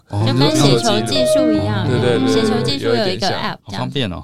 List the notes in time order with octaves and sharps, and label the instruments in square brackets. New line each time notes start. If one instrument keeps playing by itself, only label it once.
[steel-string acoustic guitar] F3
D#4
F4
B2
D#5
D#4
D2
D3
G4
C4
A3
C3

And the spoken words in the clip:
哦，就跟写球技术一样，哦对对对写球对技术有一个 app，好方便哦。